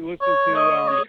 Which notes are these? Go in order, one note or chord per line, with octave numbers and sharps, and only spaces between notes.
C#5
D#5
C#5